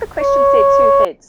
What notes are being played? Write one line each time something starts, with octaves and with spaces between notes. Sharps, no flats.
C#5